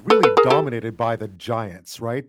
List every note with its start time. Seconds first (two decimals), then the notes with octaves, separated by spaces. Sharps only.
0.10 A4 B4
0.23 A4 B4
0.37 G#4 A#4
0.50 G4 A4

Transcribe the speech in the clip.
really dominated by the giants, right?